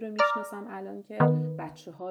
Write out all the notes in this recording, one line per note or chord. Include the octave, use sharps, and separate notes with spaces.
D5 A#5 F6
D#3 B3